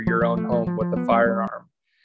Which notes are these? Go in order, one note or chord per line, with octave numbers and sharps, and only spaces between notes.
F3
F3
A3
F3
F3
F3
B3
G3
G3